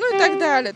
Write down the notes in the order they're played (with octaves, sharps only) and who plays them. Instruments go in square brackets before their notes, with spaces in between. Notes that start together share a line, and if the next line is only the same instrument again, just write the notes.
[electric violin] G4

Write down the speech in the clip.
ну и так далее.